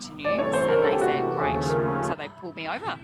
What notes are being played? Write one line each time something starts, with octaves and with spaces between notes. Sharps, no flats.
C3 E3 A3 D5
C#5
C5
A#4
A4
G4
F#4
D#2 C#3 F3 A3 C#4 G#4
A#4